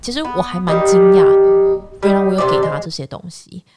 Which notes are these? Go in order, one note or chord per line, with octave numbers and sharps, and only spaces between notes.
B3
G3 A#3 D#4 G4
G3 D#4
C3 G3 C5 D5
G#3